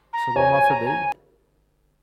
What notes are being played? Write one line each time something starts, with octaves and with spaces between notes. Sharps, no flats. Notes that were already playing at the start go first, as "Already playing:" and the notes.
A#5
C#5 G#5
G#5
A#5
G#5